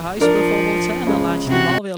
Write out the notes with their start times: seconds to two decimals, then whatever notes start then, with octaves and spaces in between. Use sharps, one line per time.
0.20 F3 D4 A#4 D5
1.07 C#3 G#3
1.46 C3 F#4